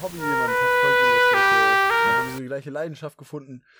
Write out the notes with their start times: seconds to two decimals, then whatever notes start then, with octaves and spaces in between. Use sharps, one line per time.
0.20 A#4
0.48 B4
1.34 G4
1.90 A#4